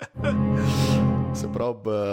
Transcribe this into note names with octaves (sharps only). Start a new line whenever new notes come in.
F1 C#3 F3 G#3 C4 C#4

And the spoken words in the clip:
Se pravi,